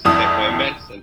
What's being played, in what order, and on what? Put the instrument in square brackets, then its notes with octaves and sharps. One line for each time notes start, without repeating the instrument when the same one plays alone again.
[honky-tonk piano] G#1 F2 E4 D#6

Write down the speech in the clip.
si ustedes pueden ver, son